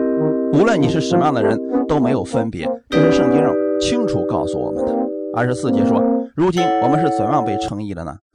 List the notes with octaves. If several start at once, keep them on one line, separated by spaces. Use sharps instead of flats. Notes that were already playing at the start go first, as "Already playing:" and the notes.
Already playing: C4 E4 G4 A#4 D#5
D#3
D#3 F3
D#3 F3
G3 A3
B3 C#4
A3 B3
A#3 C4
A#3 C4
B3 C#4 D#4 G4 B4 D5
A#3 C4
A#3 C4
E4 A4 C#5 F#5